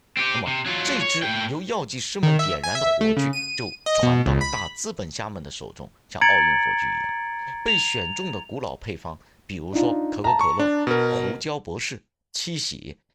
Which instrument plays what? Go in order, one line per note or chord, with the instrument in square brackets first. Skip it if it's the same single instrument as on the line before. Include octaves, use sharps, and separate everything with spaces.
[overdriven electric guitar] C4 G4
C3
F#3 F4
C#5
A2 G5
[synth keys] D#3
E5
G#5
E5
A3
C#3
D#7
D#5
B2
C#2
B5
[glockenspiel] A#5 G#6 A6 C#7 D7 F#7
F7
[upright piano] D4 D#4 F4
A5 A#5
[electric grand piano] C#6
D4
B2 A#4